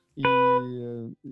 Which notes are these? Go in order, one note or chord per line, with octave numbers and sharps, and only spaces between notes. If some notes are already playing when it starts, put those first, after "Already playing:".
B4